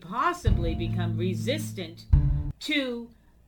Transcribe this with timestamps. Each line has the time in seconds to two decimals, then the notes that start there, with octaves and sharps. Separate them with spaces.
0.46 A2 F3
2.13 D3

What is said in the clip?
possibly become resistant to